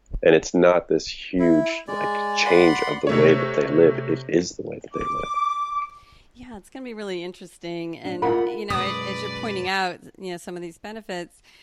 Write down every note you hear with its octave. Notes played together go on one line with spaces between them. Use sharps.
E4
G#3 D5
D5 F#5 B5 C6
C3 A3 C#5
D6
D4
F4 A#4 F#5 B5
F#2 B2 G#3 B4 D5 D#6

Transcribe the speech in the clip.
And it's not this huge like change of the way that they live. It is the way that they live. Yeah, it's going to be really interesting. And you know, as you're pointing out, you know, some of these benefits.